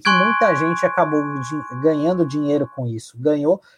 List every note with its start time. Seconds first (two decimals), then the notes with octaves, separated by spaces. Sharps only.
0.05 G#5 C6 C#6 F#6 G#6 D7